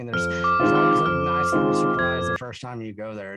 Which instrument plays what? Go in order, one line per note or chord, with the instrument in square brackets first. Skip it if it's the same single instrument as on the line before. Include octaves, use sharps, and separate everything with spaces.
[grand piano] F2 [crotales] F6
[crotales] D6
[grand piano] D#3 G#3 C4 F4
[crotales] F6
[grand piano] F2 [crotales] F6
[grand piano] D#3 G#3 C4 F4
[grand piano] F2 [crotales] G#6